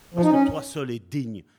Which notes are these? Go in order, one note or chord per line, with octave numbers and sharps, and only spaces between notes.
F3
D#4
C#4